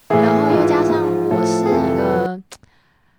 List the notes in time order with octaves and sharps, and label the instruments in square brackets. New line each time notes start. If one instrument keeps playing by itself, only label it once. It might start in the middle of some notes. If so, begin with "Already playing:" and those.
[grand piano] A2 E3 G#4
G#2 E3 F4
G#2 F3
A2 F3 A4
G#4
F2 C3 E3 A4
A4
B4
F3